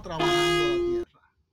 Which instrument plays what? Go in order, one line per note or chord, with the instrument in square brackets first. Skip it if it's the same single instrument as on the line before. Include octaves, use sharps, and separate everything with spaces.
[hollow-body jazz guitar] F4 [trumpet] G#4